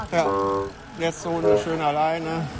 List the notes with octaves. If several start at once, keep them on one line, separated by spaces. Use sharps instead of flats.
G2
G#2